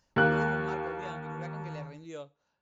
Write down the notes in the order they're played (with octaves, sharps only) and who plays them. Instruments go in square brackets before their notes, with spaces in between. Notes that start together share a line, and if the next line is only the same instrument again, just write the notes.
[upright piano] D#2 A#3 F#6